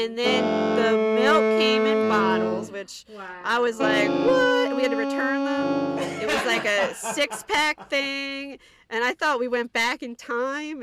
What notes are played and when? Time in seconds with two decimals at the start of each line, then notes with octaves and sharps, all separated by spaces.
0.24 G2 F3 A3
2.02 A2 F3
3.80 G2 D3 F3 C#4
5.59 G2 D3 F3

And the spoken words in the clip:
and then the milk came in bottles, which Wow. I was like, "What?" We had to return them. It was like a six pack thing, and I thought we went back in time,